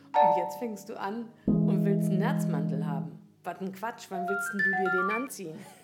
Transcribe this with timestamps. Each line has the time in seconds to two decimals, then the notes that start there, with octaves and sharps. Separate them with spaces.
0.14 D5 F#5 A5 A#5
1.47 E3 G#3
4.13 F5
4.28 F6
4.46 G6
4.59 A6
4.73 F#5
4.86 F6
4.98 D6
5.11 D7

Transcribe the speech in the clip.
Und jetzt fängst du an und willst einen Nerzmantel haben. Was ein Quatsch, wann willst du dir den anziehen?